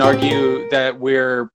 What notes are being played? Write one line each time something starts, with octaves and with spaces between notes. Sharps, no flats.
G4
C4
G4
A#4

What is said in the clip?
argue that we're